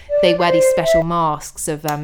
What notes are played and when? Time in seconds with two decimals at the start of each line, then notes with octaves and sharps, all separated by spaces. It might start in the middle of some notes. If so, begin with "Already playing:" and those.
0.09 D5
0.38 C5
0.83 E5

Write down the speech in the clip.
They wear these special masks of um.